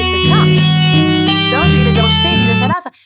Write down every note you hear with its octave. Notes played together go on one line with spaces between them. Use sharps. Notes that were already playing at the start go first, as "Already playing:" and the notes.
Already playing: E2 B3 F#4
G2 D#3 G3 B3
F#4
G2 E3 G3 D#4
G4
E2 D#3 G3
A4
A2 F#3 A3